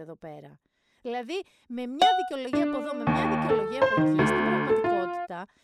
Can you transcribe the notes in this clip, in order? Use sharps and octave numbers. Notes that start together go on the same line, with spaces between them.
F#5
D4
D#2
A4
C5
D#3
D2
A4
F4